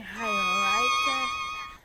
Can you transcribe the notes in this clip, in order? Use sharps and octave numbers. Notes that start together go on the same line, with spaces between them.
C#6 D#6